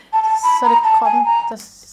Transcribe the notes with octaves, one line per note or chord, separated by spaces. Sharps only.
A5
A5
B5
A#5
A5
G#5
A#5